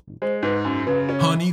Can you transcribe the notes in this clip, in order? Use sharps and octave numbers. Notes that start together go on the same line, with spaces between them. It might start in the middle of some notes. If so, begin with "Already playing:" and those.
G#3 C5
G#2 B4
F#2
C#3 B4
C#4 C#5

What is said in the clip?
بود. هانی